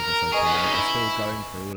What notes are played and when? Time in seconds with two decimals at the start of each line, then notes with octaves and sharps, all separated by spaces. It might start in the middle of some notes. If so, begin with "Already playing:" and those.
Already playing: A#4
0.32 G#4 B4 D#5 G#5 C#6
0.46 B3
0.55 C#4
0.63 D#4
0.72 E4